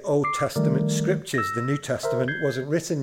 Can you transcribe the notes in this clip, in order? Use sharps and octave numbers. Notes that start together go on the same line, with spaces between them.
D6 C7
D#3 F3 G3 A3 A#4 D5
E6 A#6
A#4 C5 E5
G6 G#6 C7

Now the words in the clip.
Old Testament scriptures. The New Testament wasn't written